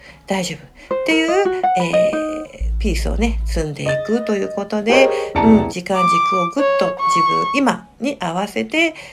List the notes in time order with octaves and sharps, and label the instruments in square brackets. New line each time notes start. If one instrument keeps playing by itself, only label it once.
[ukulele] C5
A#4
D#5
F#4
F#5
B4
D#5
D#4
[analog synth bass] A1
[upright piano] D#5 A6
G4 G#4 A#4 C5 C#5 D#5
E1 C2 D5 A5 A#5 C#7
[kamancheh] D6
C#5
C#6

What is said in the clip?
大丈夫っていう、えー、ピースをね、積んでいくということで、うん、時間軸をぐっと自分、今に合わせて